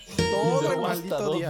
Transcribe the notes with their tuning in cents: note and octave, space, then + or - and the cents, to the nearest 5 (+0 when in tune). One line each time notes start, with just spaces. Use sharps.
A#4 -10